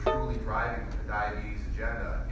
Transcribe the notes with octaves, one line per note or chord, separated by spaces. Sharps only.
A4 D#5